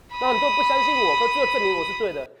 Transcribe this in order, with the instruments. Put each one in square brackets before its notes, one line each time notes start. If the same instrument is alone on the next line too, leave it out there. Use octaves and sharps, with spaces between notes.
[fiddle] B5 D#6